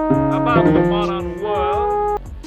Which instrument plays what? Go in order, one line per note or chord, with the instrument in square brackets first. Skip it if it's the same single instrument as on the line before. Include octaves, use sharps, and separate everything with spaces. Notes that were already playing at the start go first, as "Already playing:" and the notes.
Already playing: [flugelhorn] D#4
[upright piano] C#3
F3
D#3
F3
[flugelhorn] G#4